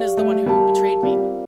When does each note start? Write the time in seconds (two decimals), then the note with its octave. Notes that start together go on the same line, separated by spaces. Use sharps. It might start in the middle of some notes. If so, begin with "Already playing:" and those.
Already playing: G4 D5 F5
0.17 A3
0.46 G3 G4 A#4 F5 A5
1.03 G3 C4 F4 A#4 D5 F5